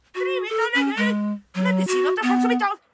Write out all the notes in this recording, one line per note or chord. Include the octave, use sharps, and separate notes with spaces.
F#4
A4
C#4
G#3
F#3
F#4
B3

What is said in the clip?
driver ikke og legger ut medisiner til folk som ikke har